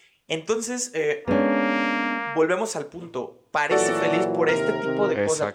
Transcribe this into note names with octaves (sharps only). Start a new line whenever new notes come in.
G#3 A#3 B3 C#4 D4
A#2 E3 F#3 F#4 A4 D5
D#2 C3 A#4
C3 D#3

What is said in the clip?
Entonces, eh, volvemos al punto. Parece feliz por este tipo de cosas.